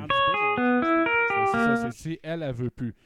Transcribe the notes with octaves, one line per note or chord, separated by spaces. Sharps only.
C#5
G#4
B3
E4
A#4
G4
A#3